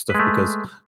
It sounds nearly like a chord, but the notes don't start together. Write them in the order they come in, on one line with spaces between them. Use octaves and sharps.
B4 G#3 A3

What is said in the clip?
stuff because